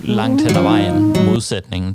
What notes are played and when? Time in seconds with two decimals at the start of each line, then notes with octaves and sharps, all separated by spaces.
0.09 G#3
0.23 C4
0.34 C#4
0.40 D#4
0.49 F#3
0.54 F3 C#4
0.69 D#4
1.15 F#3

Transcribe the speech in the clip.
langt hen ad vejen modsætningen